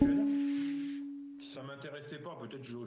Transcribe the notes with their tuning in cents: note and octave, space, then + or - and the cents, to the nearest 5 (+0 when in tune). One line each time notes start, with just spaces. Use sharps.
C#4 +35